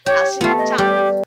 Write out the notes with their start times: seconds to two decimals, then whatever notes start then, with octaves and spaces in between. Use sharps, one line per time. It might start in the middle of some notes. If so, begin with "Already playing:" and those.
0.06 G4 C#5
0.41 A3 B3 F4
0.58 D#5
0.78 G3 G4